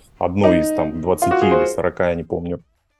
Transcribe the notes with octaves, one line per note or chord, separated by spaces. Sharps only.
D#4
F4
F#4
G#4
C5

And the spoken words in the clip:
одно из там 20 или 40, я не помню,